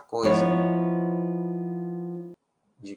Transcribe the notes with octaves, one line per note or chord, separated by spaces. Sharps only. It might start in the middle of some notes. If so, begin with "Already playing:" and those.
F3 B3 D#4 E4 C#5